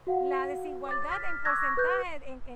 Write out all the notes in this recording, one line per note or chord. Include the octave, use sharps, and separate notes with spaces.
F#4 F5 F#5
C#5 D6 A6
F6 B6
C#6 D6 E6 F#6 G#6 A#6
B4 F#6 G6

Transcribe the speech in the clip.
la desigualdad en porcentaje